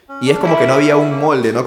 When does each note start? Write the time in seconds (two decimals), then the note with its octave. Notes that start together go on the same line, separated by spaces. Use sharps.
0.09 C#4
0.26 D4
0.43 A#3 E4
0.60 C#4
0.76 C#4
0.93 E4
1.10 A#3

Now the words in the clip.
Y es como que no había un molde, ¿no?